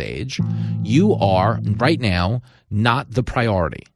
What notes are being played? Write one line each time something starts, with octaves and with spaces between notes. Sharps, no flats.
A2 E3 F3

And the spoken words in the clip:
age, you are right now not the priority.